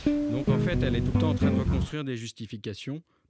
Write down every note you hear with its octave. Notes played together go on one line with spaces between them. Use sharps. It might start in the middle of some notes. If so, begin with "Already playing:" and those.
D4
B2 D#3 G#3
F#1 B2
G2 B3
F#2 G3 A3 C4
C2 F2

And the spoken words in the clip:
Donc en fait, elle est tout le temps en train de reconstruire des justifications